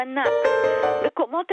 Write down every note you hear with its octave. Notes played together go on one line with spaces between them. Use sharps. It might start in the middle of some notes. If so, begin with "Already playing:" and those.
A#4 D5
A4 C5
C5 D#5
D5 F#5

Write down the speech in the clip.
ענק. מקומות